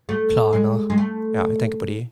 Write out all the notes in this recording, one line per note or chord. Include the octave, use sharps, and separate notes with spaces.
A3
G#3
G#3
A3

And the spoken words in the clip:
Klarna. ja, jeg tenker på de.